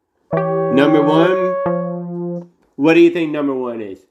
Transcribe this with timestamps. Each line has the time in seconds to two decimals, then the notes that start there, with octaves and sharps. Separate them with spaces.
0.33 E3 G4 C#5
1.66 F3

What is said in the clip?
Number one, what do you think number one is?